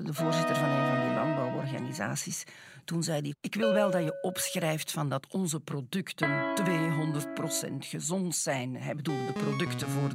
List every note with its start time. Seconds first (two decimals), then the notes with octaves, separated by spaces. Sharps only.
0.18 B3 D#4 D#5 E5
3.63 C#5
6.23 C#4 E4
9.09 G4
9.36 G#3
9.52 C#6
9.66 B2
9.82 C#3